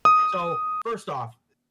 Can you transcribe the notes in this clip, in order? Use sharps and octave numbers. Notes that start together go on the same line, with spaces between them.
D#6